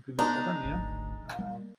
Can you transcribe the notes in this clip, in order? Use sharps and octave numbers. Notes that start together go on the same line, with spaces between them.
G#3 B3 D4 D#4 A#5
D1 G#1 D2
G3 A#3